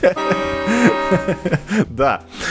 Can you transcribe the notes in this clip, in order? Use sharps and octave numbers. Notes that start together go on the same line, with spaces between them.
G3 C#4 D#4